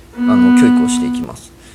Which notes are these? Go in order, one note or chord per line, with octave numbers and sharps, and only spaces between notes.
B3